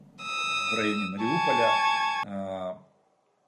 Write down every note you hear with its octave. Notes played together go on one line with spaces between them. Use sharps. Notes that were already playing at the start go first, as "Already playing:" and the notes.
D#6 E6
G#5 A5 C#6 G#6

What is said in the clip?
в районе Мариуполя, а,